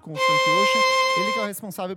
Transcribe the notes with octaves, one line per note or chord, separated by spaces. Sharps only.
C5 C6